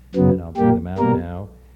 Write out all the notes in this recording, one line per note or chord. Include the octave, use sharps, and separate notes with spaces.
F#2 C#3 F#3 B3
A#2 G3 A#3 G4
B2 G3 A#3 A#4